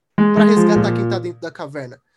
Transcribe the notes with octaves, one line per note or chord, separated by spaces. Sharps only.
G#3
G#3
F3
A#2